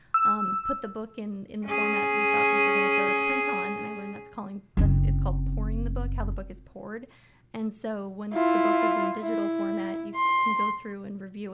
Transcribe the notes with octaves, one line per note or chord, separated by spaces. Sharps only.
E6
C#4 G#4
F#1 C4
E4 F4
E4
C6